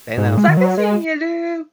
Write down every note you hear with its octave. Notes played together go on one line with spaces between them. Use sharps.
G#2
G#3
D#3
F#3
G#3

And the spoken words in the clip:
Tem não. Só que assim, ele.